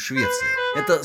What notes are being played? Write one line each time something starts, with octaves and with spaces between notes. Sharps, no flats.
C5
B4
C5
B4
G#4